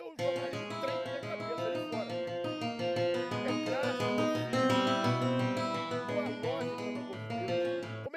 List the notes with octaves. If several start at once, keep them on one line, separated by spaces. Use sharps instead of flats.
F3
C#4
G#3
E4
F3
C#4
G#3
E4
F3
D#4
A#3
F3
F3
D#4
A#3
F3
F3
B3
G#3
D#4
F3
B3
G#3
D#4
B2
C4
G3
E4
B2
C4
G3
E4
E3
B3
G#3
D4
E3
B3
G#3
D4
A2
A#3
F3
C#4
A2